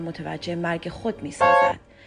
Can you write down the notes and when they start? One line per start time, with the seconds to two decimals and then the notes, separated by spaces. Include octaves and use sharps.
1.41 C5 C#5 F5 A5